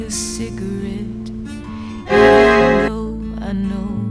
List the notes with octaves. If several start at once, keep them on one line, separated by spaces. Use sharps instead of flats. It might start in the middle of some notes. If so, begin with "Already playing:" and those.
C#4 F#4 G#4 C5 E5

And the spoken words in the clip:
a cigarette, even though I know